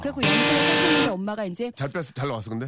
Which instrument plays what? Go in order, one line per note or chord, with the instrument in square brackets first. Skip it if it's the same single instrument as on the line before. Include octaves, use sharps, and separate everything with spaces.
[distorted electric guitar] D#3 D4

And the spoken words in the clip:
그래고 염색을 딱 했는데 엄마가 이제 잘 뺐어, 잘 나왔어, 근데?